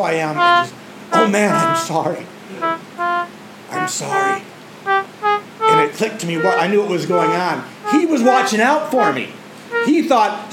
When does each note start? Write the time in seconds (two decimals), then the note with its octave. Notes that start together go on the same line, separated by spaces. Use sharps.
0.37 F4
1.13 E4
1.50 E4
2.62 E4
2.99 F4
3.74 F#4
4.11 G4
4.87 G4
5.24 G#4
5.61 A4
6.37 A#4
7.11 A4
7.85 G#4
8.23 G4
8.98 G#4
9.73 A#4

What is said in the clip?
I am, and just, oh man, I'm sorry. I'm sorry. And it clicked to me what I knew what was going on. He was watching out for me. He thought